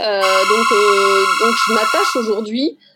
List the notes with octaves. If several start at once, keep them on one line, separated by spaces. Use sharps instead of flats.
C6 C#6 E6 F6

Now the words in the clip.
donc donc je m'attache aujourd'hui